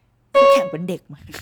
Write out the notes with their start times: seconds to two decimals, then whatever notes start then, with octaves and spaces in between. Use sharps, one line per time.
0.35 C#5